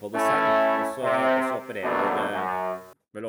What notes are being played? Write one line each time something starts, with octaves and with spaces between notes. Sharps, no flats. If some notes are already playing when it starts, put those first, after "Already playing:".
A3 C#4 E4
C3
A#1 F#2 B2 F#3 A3 D4
F#2